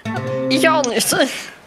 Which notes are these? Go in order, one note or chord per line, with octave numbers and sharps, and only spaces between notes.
A3
C3
C3